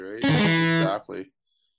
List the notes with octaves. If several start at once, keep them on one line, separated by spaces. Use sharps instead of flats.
C#4
D#3
B3
G#3
E3